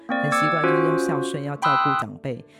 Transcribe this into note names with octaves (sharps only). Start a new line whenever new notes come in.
A#3 C4 D5
D6 E6 G#6 C#7
C#4 F4 F#4 C5
G5 B5 C6 D#6 E6 F#6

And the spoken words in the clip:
很习惯就是要孝顺，要照顾长辈，